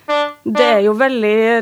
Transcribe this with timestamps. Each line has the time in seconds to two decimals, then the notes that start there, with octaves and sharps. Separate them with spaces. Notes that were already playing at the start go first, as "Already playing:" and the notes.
0.09 D4
0.55 D4